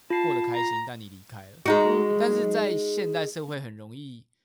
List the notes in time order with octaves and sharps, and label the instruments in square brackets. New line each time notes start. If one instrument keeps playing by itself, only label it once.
[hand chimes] F4 C7 [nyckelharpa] A5
[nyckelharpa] A#5
[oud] G#3 D#4 F#4